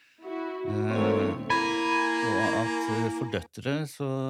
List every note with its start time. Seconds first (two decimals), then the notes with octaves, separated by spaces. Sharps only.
0.25 E4 F#4
0.89 E3 A3 A#3 C4 C#5
1.50 A#3 E4 G#5 B5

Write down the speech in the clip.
Eh, og at eh, for døtre så